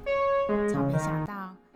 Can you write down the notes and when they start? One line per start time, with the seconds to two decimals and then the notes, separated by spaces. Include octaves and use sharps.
0.06 C#5
0.49 G#3
0.74 C#3
0.93 D#3